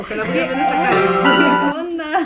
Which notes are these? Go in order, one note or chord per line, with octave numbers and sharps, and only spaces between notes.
F3
G5
G3 F#4 G4 E6
A5 B5 F6 F#6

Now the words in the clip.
Ojalá pudieran ver nuestras caras. ¿Qué onda?